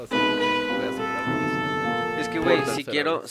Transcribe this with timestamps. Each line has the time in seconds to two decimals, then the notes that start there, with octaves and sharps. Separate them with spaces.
0.11 C2 B2 G#3 C4 D#4 B4
0.39 B4
0.69 A#2 G3 C4 F4
0.98 A4
1.26 G1 F2 C3 D#3 F#3
1.84 A#2 F3 A#3
2.42 C2 C3 F3 G#4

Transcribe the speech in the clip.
Así de voy a superarme emocionalmente. Es que, güey, si quiero, vez.